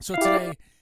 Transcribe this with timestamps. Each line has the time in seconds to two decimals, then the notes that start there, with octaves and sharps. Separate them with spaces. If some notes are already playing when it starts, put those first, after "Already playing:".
0.14 F5
0.18 E4
0.21 G4
0.25 D5